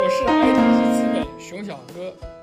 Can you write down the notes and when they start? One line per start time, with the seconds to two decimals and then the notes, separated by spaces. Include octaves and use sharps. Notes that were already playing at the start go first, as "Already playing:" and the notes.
Already playing: C5 C#5
0.28 D#4
0.42 C4
0.58 A#3